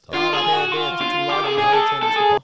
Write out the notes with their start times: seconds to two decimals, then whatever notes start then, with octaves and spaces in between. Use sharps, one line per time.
0.14 F4
0.33 G#4
0.53 F#4
0.72 F4
1.01 F4
1.30 G4
1.44 G#4
1.58 G#4
1.73 A4
2.03 A4
2.16 G#4